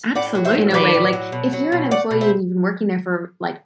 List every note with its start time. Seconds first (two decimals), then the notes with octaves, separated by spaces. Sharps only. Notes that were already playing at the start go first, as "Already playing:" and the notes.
0.15 A2 D5 F#5
0.35 F#3
0.45 C5 E5
0.55 A2
0.71 E5
0.74 A3 B4 D5
0.94 A2
1.13 F#3
1.32 B2
1.53 F#3
1.72 B2
1.91 A3 D5 F#5
2.11 B2
2.21 C5 E5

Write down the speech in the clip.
Absolutely. In a way, like if you're an employee and you've been working there for like